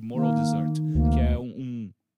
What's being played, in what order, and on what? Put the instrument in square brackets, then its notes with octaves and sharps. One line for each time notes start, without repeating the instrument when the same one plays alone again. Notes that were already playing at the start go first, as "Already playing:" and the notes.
[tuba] D#3 [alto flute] A#3
[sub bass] D2 [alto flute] A#3